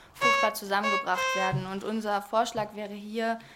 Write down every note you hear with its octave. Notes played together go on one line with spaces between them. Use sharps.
C#5
C#5
C5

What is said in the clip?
fruchtbar zusammengebracht werden. Und unser Vorschlag wäre hier,